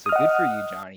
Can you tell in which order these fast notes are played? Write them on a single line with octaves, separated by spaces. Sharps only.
D#6 F6 D#5 F#5